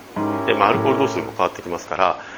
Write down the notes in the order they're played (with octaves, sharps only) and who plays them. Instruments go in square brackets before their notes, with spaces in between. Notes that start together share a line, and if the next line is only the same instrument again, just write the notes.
[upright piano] G#2 [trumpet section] C#4 E4 G4 A#4
[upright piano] A2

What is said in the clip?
で、まあ、アルコール度数も変わってきますから